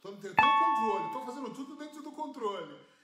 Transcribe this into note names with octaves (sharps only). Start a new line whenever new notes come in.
A5 C#6